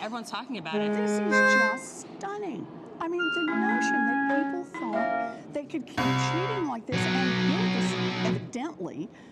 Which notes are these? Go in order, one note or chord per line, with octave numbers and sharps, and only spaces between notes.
G#3
C5
F6
A3 C#4 E4 G#5
A#3 E4
C#5
E4
F#2 A#3 C#4 A#4 E5
C2
B1 F#3